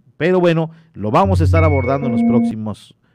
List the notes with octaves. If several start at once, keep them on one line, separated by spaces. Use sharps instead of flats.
F#2
C#7
B4
A#3